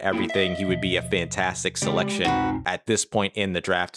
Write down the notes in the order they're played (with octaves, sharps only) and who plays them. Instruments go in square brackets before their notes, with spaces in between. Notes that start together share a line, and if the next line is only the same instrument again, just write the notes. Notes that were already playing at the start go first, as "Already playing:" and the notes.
[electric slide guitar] A3 A#3 E4
D#5 E5
[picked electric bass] D#2 B2 F3
[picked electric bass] C#3 C4 [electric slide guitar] G#3 G4 D5
[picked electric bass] C2 F2 B2 [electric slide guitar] C4 D#4 [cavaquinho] F#4 B4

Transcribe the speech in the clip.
everything. He would be a fantastic selection at this point in the draft.